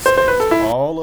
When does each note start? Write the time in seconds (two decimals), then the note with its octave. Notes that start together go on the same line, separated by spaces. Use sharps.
0.06 C5
0.17 C5
0.28 B4
0.40 A4
0.51 E4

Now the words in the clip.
states all